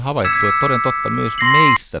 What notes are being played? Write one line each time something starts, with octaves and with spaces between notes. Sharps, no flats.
D6 E6 G#6 B6 C#7 E7
C6 A#6 C7 F#7